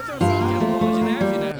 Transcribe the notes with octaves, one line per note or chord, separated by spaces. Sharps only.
G2 F4
A#3
A3
A3
A#3
G3